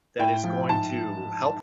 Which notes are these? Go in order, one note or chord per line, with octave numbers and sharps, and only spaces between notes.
A2 G5
F3
G#2 A5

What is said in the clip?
that is going to help